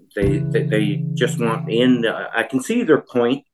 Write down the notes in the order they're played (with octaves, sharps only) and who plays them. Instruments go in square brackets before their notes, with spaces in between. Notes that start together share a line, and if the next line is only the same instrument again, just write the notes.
[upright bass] C#3 E3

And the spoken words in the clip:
they, they, they just want in. Uh, I can see their point.